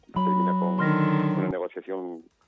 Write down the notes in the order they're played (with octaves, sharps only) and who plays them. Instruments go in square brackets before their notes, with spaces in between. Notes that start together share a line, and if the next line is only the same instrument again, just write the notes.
[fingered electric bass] F#3 [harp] B5
[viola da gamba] D3 D#3 [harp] C6 F6 A#6